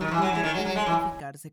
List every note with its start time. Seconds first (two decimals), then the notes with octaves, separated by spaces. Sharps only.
0.01 D#3
0.11 E3
0.22 F#3
0.33 E3
0.43 D#3
0.54 F#3
0.65 F#3
0.76 G#3
0.86 E3